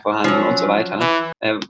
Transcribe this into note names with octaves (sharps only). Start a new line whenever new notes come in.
F3 F#3 C#4
E3